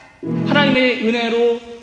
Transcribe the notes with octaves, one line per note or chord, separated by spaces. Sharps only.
B2 E3 G#3 A#3 E4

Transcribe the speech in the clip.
하나님의 은혜로